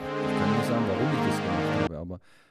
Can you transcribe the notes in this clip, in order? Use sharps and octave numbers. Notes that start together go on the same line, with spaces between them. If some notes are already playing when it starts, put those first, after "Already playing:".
Already playing: D3 G#3 C4
G#2 D#3 A#3
G#2 D#3 A#3 D4